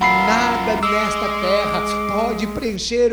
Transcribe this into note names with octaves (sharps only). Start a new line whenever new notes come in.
F#2 F4 E5 F#5 B5 C7
G#3 D6 E6